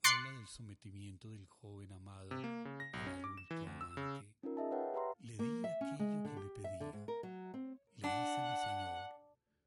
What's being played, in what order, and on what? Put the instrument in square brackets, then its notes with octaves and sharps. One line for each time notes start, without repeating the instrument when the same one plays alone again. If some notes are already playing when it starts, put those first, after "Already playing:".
[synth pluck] C6 D6 F#6 A6 C7 C#7
[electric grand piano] C3
A#3
C#3
A#6
B1
C#4
D6
E7
E3
D2
E6
C#3
[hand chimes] C#4 D#4 F4 A#4
G#4 D#5 E5 A5
B4 C#5 F#5 G5
G4 B4 E5 A#5 C6
[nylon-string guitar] A#3
E5
C#4
G#3
D3
G4
E5
D3
G#2
A#4
F#3
C4
[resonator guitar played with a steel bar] D4 [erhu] F#5